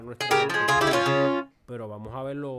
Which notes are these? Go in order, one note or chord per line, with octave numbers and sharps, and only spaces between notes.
G#4
C#3 G4 A#4
F3 G#3
C#3 F4 G#4
E4 G4
G#3
F3 C#4 F4
C#3